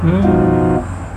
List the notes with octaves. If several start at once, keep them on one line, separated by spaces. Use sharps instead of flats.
B2 F3 D#4 F4 F#4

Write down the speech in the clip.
Hmm.